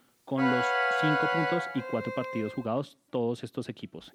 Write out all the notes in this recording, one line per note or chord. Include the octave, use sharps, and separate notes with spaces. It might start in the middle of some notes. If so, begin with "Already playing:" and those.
B4 C#5 F5 F#5 G#5 B5
C5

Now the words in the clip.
con los 5 puntos y 4 partidos jugados todos estos equipos.